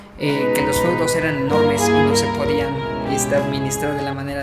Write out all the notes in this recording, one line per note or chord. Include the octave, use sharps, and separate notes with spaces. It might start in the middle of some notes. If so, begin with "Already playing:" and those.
B2 G#3 D#4 B4
G2 G3 A#3 E4 A#4
G#4
A#4
A#4
B2 G#3 C#4 E4 A#4
G4
G#4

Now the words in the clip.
eh, que los feudos eran enormes y no se podían este, administrar de la manera